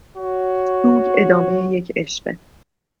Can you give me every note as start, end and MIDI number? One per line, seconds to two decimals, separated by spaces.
0.17 1.78 66
0.17 1.78 73